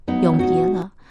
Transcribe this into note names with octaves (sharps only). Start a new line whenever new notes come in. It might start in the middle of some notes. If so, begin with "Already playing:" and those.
F#3 B3 D#4
B2 D#4 F#4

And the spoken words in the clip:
永别了